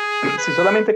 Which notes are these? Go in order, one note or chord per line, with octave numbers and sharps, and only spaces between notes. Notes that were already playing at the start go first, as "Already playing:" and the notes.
Already playing: G#4
B4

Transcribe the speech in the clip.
si solamente